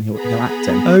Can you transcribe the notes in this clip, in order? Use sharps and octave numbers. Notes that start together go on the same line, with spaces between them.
B3 G#4 A#5 B5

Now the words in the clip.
he'll, he'll act in. Oh,